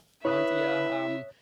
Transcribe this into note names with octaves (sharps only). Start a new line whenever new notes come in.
E4 B4 C#5 E5 D#6 F#6